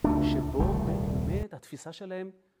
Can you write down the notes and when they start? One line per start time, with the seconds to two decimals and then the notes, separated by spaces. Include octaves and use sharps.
0.04 C#2 A3 D4
0.59 D#1 C2 G3 A3